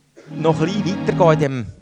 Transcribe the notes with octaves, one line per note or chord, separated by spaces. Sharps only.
G2 D#3 A#3 C#4 G#5
A#5
A#5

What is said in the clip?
noch ein bisschen weitergehen in dem,